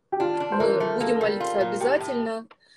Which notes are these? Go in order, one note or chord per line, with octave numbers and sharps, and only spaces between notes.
G4
D4 F4
D4
C5
E3 A#4
A3
A#3 A4
G3
F4
A#2
A2 G4
A2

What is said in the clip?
мы будем молиться обязательно.